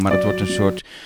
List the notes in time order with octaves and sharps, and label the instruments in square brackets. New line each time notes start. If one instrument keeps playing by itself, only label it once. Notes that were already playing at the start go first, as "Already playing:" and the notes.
[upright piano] F#3 [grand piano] D5
[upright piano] F#4
F#3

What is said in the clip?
Maar dat wordt een soort